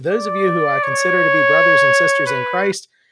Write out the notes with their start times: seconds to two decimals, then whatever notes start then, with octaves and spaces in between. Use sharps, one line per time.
0.11 D5
0.83 C#5
2.27 B4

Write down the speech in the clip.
those of you who I consider to be brothers and sisters in Christ,